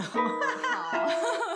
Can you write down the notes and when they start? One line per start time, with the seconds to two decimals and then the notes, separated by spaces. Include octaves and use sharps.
0.14 D#4 A#4 B4
0.92 E4 F4 E5 A#5